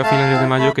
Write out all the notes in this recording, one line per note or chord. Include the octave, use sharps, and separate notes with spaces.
A3 F5 A5
C4 E4
A3 B5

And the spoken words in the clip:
a finales de mayo que